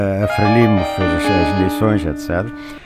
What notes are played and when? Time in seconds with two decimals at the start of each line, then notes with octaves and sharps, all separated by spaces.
0.23 D#5
0.29 F5 G#5
0.45 D5
0.61 D5
0.77 D#4 G5
1.01 D4
1.24 D4 G#4
1.40 D#4